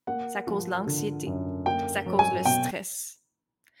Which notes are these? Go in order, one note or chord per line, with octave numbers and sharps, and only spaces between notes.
A#3 F#5
F3
D3
F#2
A#3 G5
F#3
G#5
B2 G5